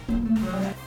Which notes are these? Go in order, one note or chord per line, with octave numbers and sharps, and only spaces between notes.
A#3
A3
F#3
G3